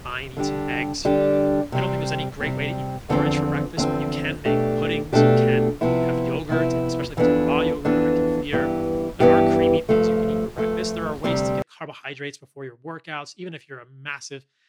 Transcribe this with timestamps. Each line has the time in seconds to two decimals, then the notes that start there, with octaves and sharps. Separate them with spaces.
0.37 D3 G3 D4 G4
1.05 D3 G3 D4 G4
1.72 C3 G3 C4
2.40 C3 G3 C4
3.09 E2 D3 F3 C4
3.77 E2 D3 F3 C4
4.45 B2 A3 D4 G4
5.13 B2 A3 D4 G4
5.81 C3 F3 B3 E4
6.49 C3 F3 B3 E4
7.17 F2 E3 B3 D4
7.85 F2 E3 B3 D4
8.53 G2 E3 B3 E4 G4
9.20 G2 E3 B3 E4 G4
9.89 G2 F3 A3
10.56 G2 F3 A3
11.24 D2 C3 G3 C4